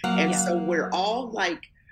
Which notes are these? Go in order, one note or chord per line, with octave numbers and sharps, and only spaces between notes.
F#3 A#3 F5 F#5